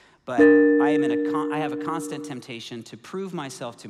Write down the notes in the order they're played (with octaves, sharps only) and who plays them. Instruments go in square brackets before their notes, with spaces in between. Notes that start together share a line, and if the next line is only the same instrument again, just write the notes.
[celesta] D4 A#4 A6